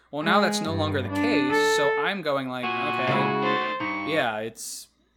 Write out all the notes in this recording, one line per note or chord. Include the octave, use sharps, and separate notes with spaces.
G#3
G2
D4
A4
A#2 F#4 G#5
C#3 G#3 E4
D#3 A3 C5 A6
G2 D#4 C#6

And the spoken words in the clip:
Well, now that's no longer the case, so I'm going like, okay, yeah, it's